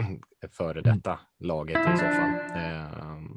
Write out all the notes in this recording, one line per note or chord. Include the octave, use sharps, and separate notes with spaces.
E4
F3
D4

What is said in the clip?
före mm. detta mm. laget och i så fall. Eh,